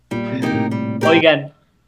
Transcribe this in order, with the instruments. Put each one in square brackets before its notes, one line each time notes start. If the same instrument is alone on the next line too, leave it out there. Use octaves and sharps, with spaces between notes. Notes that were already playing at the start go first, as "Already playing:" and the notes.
[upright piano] A#2 [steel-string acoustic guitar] G3
[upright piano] C3
[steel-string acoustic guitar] A#3 D#4 G4 A#4
[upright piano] A2
[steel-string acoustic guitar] G3
C4 G4 A#4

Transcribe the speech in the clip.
Oigan,